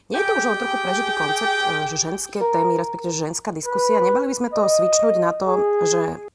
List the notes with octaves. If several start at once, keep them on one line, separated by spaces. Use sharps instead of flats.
G4 G#4 G5
A#4
B4
D#5
G#4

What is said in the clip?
Nie je to už ale trochu prežitý koncept, e, že ženské témy, respektíve ženská diskusia, nebali by sme to svičnúť na to, že